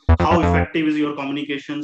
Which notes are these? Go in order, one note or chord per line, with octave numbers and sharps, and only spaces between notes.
E2
F2
F#2
F2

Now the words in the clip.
how effective is your communication.